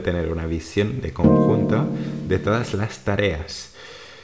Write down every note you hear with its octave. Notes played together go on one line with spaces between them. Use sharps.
D3 F#3 A3 A#3 D#4 C5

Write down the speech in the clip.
tener una visión de conjunto de todas las tareas.